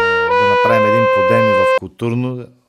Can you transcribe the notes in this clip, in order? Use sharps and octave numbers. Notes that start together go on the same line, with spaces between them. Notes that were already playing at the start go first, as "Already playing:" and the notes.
Already playing: A#4
B4
C5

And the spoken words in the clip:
да направим един подем и в културно